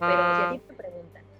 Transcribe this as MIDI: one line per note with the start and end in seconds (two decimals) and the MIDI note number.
0.02 0.51 53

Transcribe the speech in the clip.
Pero si a ti te preguntan,